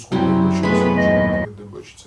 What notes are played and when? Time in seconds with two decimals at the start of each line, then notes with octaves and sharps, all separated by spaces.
0.12 F#2 G3 C4 E4 G5
0.63 G#3 A3 B3 B4 B5
0.97 D#2 D#5